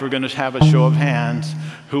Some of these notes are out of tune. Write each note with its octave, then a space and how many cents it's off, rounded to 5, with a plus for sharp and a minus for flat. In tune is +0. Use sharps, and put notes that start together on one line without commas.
D#3 -15